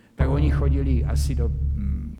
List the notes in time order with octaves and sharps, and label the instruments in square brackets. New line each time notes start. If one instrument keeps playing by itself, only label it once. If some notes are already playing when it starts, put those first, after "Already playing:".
[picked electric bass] D1 C#2 D3